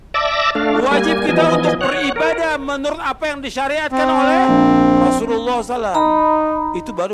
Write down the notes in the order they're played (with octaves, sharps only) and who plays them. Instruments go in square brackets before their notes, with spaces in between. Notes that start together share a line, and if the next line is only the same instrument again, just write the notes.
[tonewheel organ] D5 E5 A5 D6 E6 A#6
A3 D4 F5
G3 A#3 G#5
E3 F3 B3 D#5 G#5
C#5 F#5
A#4
[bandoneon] C4
[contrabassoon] A#1
[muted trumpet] D#4 [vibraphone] A#5 B5